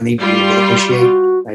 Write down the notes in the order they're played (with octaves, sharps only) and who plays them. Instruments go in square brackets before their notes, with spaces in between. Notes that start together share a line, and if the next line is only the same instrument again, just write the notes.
[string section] G3 F4
[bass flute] F#4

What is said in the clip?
I need to negotiate. I